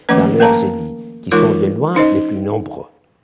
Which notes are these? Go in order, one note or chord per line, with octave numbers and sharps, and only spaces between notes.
D#3 F3 A3 A#3 C#4 B4
A#3 A#4 F5 A5 A#5
E3 G#3 D#4 F4 A#4 D6
C#4 D#4 C5 D#5